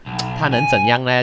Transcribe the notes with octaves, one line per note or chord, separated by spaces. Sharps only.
B1
G#5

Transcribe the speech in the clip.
他能怎样呢？